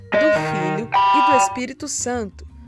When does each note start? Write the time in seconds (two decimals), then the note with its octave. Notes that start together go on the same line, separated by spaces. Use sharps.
0.14 G#3 D#5
0.36 D#3
0.94 G5 B5